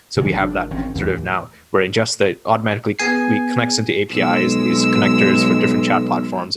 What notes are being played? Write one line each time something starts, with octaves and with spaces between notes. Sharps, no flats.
C#3 E3 F#3 G#3
G#1 D4
G#1 D#3 C4 C#4
D#2 A2 E3
B3 G#4 G#5 C7
B1 G#3 E6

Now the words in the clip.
So we have that sort of now where ingest that automatically we connects into apis and these connectors for different chat platforms